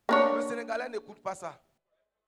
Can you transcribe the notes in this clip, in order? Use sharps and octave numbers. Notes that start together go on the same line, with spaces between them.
A#3 D4 C#5